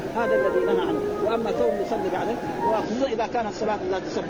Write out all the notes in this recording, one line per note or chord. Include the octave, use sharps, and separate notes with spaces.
C5
G#4
A#4
C5
A#4
F4
G4
G#4
A#4
G#4
A#4
C5
D5
F5
D#5
F5
G#5
A#5
G#5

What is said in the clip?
هذا الذي نهى عنه. وأما كون يصلي بعده وخصوصا إذا كانت الصلاه لا تصح.